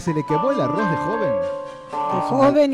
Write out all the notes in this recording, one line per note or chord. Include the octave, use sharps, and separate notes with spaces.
B5
D4
C5
C#5
D3
D#3